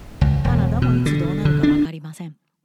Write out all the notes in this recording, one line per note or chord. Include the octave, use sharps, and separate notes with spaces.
C#2
E1
B2
D3
D3
D4